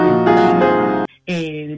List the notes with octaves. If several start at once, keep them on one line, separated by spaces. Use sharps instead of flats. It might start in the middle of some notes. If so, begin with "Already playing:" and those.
Already playing: F3 D#4 F#4
A#2
C2 F4 G#4
C2
C2 G#4 C5
C2